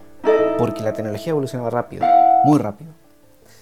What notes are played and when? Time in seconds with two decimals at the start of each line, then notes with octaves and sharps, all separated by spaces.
0.24 D#4 E4 A4 D#5
2.01 E4 F5 F#5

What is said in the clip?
Porque la tecnología evolucionaba rápido, muy rápido.